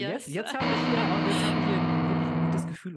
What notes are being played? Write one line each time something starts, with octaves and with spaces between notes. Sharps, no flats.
E3 B3 D#4 A#4 C#5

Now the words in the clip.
Jetzt, jetzt habe ich hier auch, jetzt habe ich hier ein, wirklich ein gutes Gefühl